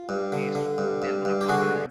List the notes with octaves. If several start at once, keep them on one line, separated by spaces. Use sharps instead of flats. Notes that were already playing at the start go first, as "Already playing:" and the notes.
Already playing: F4
G2
D3
D3
G2
G2
G2
G4
D3 F#4 G#4